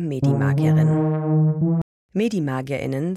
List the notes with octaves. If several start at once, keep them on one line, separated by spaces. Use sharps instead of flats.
C#3
D#3
E3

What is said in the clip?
Medimagierin. Medimagierinnen